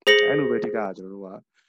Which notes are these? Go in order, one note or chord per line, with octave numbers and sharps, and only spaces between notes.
G#4 C5 A#6 C#7 F#7